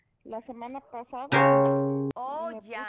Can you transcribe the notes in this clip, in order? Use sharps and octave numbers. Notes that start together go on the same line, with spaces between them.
C#3 G4 A#4 C5 C#5